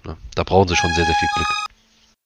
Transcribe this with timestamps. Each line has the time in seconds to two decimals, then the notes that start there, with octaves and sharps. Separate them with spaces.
0.71 G#5
1.29 D#6